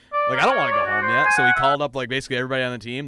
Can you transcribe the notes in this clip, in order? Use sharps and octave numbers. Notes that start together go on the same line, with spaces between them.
D5
A#4
C#5
D5
F#4
C5
G#5
F#5
E5